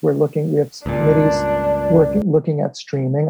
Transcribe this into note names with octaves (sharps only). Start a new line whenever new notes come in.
C#2 G2 A#2 D4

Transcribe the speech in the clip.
We're looking, we have committees working looking at streaming.